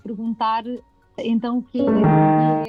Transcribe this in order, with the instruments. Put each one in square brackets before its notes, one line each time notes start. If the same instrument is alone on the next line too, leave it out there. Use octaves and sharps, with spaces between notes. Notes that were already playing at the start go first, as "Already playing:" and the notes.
[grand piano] C#4
A3
G#3
D#3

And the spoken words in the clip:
perguntar então o que, é, o que é